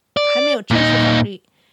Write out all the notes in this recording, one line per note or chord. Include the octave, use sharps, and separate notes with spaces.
D5
A#2 D#4